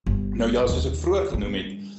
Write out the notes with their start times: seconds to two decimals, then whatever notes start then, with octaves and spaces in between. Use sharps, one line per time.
0.06 G1
0.69 D#2
1.34 B3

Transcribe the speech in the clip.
Nou ja, soos ek vroeër genoem het,